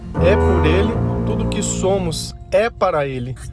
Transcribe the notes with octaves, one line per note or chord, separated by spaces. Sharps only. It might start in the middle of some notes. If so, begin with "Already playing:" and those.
E2
A#1